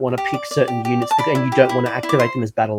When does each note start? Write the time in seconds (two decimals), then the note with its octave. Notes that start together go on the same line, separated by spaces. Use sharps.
0.18 G4
0.34 D5
0.51 D5
0.68 G4
0.85 G4
1.02 D5
1.11 A5
1.18 D5 B5
1.35 E4
1.52 G4
1.69 E4
1.86 D5
2.03 E4
2.09 D6
2.19 C5 C6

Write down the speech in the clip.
want to pick certain units because and you don't want to activate them as battle